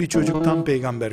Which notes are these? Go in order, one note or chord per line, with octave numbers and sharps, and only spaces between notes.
A2
G#2
E3
D#3
E3